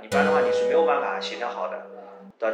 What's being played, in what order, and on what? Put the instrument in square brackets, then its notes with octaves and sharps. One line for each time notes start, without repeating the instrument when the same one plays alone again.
[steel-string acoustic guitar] G3 G#4 B4 D#5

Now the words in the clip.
你不然的话你是没有办法协调好的，对吧？